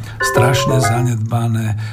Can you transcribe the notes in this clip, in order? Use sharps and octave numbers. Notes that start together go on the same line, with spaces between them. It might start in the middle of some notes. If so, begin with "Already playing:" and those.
G4 C5 C6 F#6 A6
F#4 G#4 C#5 F#5 B5
C#5 C6
E4 G#4 A4 C5 E5
F5 G5 D#6 F#6 G#6 C7
F4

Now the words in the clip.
strašne zanedbané.